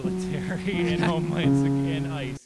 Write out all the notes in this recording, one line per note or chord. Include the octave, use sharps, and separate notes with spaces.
F#3
F3
C#3